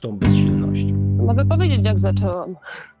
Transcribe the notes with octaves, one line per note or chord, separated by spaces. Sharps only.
G1 G2